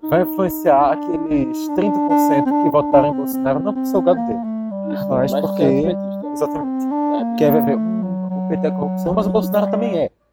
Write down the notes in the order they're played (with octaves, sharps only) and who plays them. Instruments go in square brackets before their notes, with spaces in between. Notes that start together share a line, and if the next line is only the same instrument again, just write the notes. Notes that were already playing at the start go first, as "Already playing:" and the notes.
[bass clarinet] D#4
D#4
D4
D#4
D4
D#4
D4
D4
C4
D4
D4
D4
C4
C4
C4
A#3
A3
G3
G3
D4
C4
D4
A#3
A#3
A3
F#3
F#3
D#3
F#3
G3